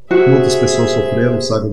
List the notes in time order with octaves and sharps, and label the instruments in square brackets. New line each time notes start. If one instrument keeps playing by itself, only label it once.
[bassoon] C3 [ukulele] F#4 [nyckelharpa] G#4 E5